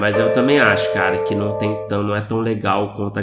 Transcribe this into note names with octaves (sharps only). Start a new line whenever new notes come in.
A4 C5 D5 D#5 A5 D6